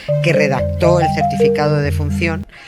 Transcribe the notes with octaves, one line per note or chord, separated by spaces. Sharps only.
D3 D5
G3 C5
F2 D5
D3 D#5
G5
G3
F5
G3
A#4
D3
F2
G3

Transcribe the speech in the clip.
que redactó el certificado de defunción,